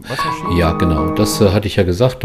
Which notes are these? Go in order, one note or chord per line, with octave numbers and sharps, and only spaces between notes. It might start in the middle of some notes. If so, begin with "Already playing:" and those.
C#6
D#3 B5
G#3 C#6
D#3 D#6
D#4 D#6
D#3 C#6
G#3
D#3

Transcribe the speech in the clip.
Wasserski? Ja, genau. Das äh, hatte ich ja gesagt.